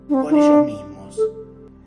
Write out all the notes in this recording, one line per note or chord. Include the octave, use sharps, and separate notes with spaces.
D4
C4
D#4
D4
A4